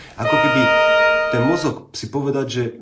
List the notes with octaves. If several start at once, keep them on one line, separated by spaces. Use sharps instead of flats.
A#4 D#5